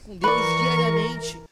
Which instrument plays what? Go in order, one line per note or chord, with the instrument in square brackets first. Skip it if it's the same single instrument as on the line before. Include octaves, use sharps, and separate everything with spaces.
[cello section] E3 A#4 [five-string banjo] B4 D5 [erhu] C#6